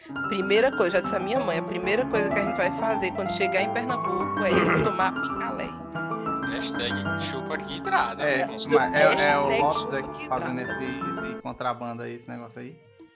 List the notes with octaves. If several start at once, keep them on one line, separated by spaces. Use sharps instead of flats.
C#3
F6
G3 E6
F2 F6
F2 G6
D3 F6
G3 F6
E2 E6
E2 G5
E3 C#5
F3
A3
D2
C#3
F3 D5
E2 E5
E2 F5
C#3 A5
A3 A#5
G5
G2 A5
G2
E5
F3 F5
G3 F5
A2 G5
A2
E3 C#6
G3 C#6
G2 C#6
G2 G6
E3 G6
E3 F6
A3 E6
F2 D6
C#3 F6
E6
G3 D6
E6
E2
E2
E3
E3 F6
A3 D6
C#2 E6
C#3 G6
A3 G6
G2 G6
G2 G6
E3 F6
E3
G3
D2
C#3
G3 E6
D2 E6
D2
C#3
A3
F2
F2 A5
E3 G5
G3 A#5
E2 A5
E2 A#5
D3 A5
A3 D6
D2
D2
D3
E3
G3
A6
D2 G6
C#3 G6
F3 E6
A3 F6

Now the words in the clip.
Primeira coisa, já disse a minha mãe, a primeira coisa que a gente vai fazer quando chegar em Pernambuco é ir tomar picalé. Hashtag chupa aqui hidrada, É, é, é o Lopes é que que fazendo esse, esse contrabando aí, esse negócio aí.